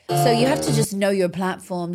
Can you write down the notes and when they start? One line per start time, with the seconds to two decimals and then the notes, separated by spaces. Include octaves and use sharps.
0.09 D3 F3
0.38 D#2
0.67 D3